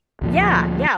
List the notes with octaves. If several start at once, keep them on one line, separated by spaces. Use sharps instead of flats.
D2 A#2 F3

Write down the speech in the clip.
Yeah, yeah.